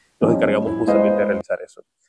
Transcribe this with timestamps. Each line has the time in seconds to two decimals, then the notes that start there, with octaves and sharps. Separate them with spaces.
0.22 F3 G3 C#4 D#4
0.67 E4
0.87 G#3 B4 C5 D#5 F5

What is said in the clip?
nos encargamos justamente de realizar eso.